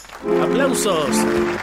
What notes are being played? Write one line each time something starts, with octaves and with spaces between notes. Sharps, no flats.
F3 G#3 C4 E4 G#4
D3 F3 A3